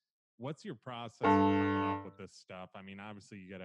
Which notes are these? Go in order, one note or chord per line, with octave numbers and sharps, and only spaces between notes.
G2 A4